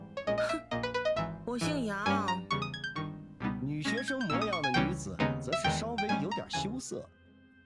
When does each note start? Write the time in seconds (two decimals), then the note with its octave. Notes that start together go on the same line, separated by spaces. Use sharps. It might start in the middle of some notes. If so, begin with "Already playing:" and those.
Already playing: G#2 E3 G3
0.17 C#5
0.27 A#1 A#2 G#3 C#4 D#5
0.38 D#5
0.49 E5
0.71 A#1 A#2 A#3 D#5
0.83 B4
0.94 B4
1.05 D#5
1.16 G#1 G#2 E3 E5
1.61 G#1 G#2 E3
2.06 G2 G3 C#4 G#5
2.28 A#5
2.51 E2 C#3 G3 C#6
2.62 D#6
2.74 G#6
2.84 G6
2.95 G1 G2 D#3 C#6
3.40 C#2 B2 G3 B3 D#4
3.85 A#2 G#3 C#4 A#6
3.97 G#6
4.08 G6
4.21 G6
4.30 A#1 A#2 A#3 C#4 E6
4.42 D#6
4.53 C#6
4.64 G#5
4.74 C#2 C#3 E3 G3 C#4 G5
5.19 D#2 C#3 G#3 B3 D#4
5.53 E5
5.64 E2 D#3 G#3 G5
5.98 G5
6.09 G#2 G3 C#4 G#5
6.31 A#5
6.53 D#2 C#3 E3 G#5